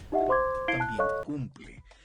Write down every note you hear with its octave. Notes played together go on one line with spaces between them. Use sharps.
D#4 G4 D#5 E5 F#5
C5 C6 D6 G#6
E4 F5 G#6 C7 D7 G7
A5 F#6
A4 C#5 D#5 F5 C#6 F#6